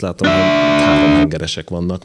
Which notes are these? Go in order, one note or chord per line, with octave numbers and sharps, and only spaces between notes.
D4 E5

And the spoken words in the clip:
látom, hogy itt három hengeresek vannak,